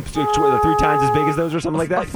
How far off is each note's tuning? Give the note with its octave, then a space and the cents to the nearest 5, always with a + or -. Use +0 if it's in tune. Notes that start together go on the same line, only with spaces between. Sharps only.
G#4 +20